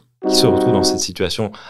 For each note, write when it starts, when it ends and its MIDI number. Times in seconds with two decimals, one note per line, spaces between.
0.24 0.99 55
0.24 0.99 60
0.24 0.99 63
0.24 0.99 66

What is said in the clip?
qui se retrouvent dans cette situation